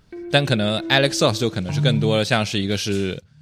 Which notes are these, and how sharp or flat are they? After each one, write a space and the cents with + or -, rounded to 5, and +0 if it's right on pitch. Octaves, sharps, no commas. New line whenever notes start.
F4 -10
E4 +5
D3 -5